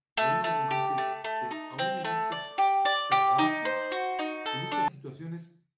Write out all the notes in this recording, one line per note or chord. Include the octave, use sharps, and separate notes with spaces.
A3
A3
G4
A3
A3
D#4
C4
A3
D5
G4
D5
G4
D#4
C5
F#4
D#4
A4
D4